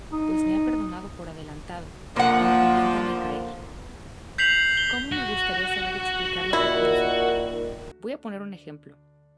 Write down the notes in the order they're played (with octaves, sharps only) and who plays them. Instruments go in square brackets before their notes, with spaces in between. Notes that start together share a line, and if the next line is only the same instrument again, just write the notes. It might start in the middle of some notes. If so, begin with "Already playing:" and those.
[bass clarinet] D#4
[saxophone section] D3 F3 [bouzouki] A#3 F#5
[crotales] G6 B6 C7 F7 F#7
G7
[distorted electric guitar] F#4
[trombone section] A#2 D#3 [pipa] E4